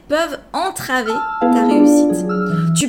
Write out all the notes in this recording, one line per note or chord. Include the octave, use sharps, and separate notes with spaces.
A5 E6 F6
B3 E4 G#4 B4 F5 A5
D4 F4 D5
F#3 G#4
E6 F6
E3